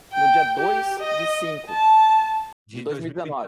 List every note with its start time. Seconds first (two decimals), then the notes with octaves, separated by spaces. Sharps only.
0.13 G5
0.57 G4
0.99 D#5
1.70 A5